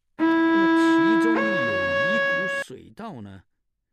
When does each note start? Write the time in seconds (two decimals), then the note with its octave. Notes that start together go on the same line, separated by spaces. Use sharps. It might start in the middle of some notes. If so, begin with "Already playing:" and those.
0.20 E4
1.37 C#5